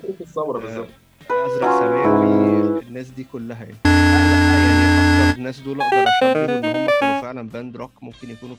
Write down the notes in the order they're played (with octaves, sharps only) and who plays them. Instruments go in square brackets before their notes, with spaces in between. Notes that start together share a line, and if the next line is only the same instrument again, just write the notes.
[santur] B4
F#3 C#4 F4
[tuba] G#2 [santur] E4
[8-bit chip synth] F2 D4 G#6
[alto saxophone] G#5
G4
F#5
C4
D#3
B3
D#4
D#4
D5
C#4